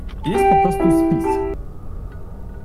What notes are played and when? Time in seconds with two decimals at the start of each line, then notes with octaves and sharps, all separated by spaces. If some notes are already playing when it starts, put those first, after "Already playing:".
0.23 A5
0.34 G4 G5
0.80 E4
1.24 G4 A5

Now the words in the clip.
jest po prostu spis.